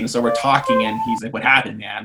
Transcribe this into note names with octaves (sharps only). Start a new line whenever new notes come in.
D5 F5
C6
C5
A5